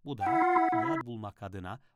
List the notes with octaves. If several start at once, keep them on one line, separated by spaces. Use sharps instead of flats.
G5
E4 F#5
F4
E4
E4